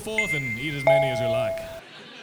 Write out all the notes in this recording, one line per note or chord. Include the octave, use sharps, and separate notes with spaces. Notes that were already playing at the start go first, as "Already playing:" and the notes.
C7
E5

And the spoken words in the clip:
forth and eat as many as you like.